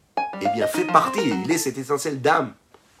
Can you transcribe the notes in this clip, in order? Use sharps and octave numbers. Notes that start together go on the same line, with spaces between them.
G#5
G3
F5
D#5
D#4
F3
C4
A#4
F#3
A4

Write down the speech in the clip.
eh bien, fait partie, il est cette étincelle d'âme